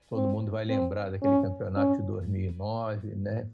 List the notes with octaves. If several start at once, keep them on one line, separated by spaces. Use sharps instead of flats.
C4
C4
C#4
C#4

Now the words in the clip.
Todo mundo vai lembrar daquele campeonato de 2009, né?